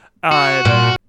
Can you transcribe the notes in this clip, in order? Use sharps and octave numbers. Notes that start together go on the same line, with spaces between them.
F#4
A#2